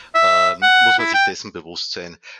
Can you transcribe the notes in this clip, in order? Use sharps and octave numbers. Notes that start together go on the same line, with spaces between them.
E5
F#5
E4
G5